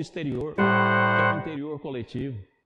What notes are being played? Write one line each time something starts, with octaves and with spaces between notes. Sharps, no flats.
A2 G3 C5 F#5